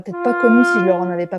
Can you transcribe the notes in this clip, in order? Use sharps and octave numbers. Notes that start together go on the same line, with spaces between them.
F4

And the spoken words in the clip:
peut-être pas connu si je leur en avais pas